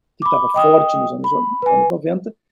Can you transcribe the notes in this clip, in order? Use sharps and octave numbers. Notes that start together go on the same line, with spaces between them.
B5 D6
D#5 G5 D#6
B5
B4 G#5